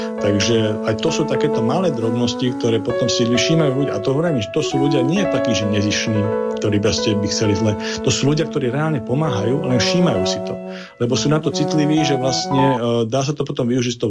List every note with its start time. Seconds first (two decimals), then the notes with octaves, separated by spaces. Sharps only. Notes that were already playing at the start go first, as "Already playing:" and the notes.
Already playing: A3 B4
0.18 C#5
1.08 A4
1.35 A4
1.53 B4
1.99 B3
2.44 C#4
2.90 F#4 C#5
3.35 E5
3.80 E5
4.26 E5
4.61 F#4
4.71 E4 F#5
5.16 C#4 C#5
5.25 E5
5.34 C#5
5.62 A3 B4
6.07 C#5
6.15 B4
6.24 A4
6.32 B4
6.52 B4
6.98 B4
7.43 A4
9.24 F#3 B4
9.70 C#5
10.15 E5
11.07 A3
11.42 E3
11.51 F#3
11.97 E3 F#5
12.20 E3
12.27 F#5
12.42 F#3
12.51 B5
12.58 A5